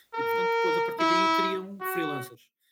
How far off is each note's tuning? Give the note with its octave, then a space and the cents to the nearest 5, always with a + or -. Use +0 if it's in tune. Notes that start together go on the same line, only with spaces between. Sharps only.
A#4 -15
E4 -20
F#4 +30